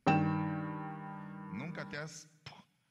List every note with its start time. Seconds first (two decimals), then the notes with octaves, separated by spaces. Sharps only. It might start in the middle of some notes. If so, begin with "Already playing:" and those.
0.07 G2 D#3 G5 E7